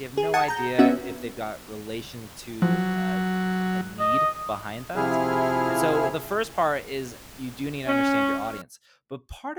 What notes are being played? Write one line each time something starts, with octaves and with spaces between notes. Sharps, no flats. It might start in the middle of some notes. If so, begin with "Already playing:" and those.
G#4
F#5 A5 D#6 G#6 C#7
A#5 G6
B3 C#4 F#4 E5
F3 F#3
D#5
C3 F3 E4 G#4 F6
C#4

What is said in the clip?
You have no idea if they've got relation to a, a need behind that. And so the first part is you do need to understand your audience, but part